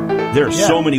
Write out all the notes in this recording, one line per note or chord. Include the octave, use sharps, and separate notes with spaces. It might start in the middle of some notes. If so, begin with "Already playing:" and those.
Already playing: A1 A2 E3
G4
A4
E4
D#4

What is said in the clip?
there are yeah. so many